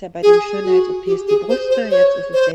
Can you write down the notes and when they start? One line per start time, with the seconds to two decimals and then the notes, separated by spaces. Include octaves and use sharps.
0.23 G#4
0.65 F#4
1.07 G4
1.28 G#4
1.49 C5
1.70 C5
1.91 C#5
2.33 C5